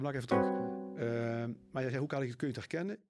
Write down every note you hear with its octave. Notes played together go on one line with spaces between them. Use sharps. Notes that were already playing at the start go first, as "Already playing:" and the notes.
G3 C4 F#4 B4 C#5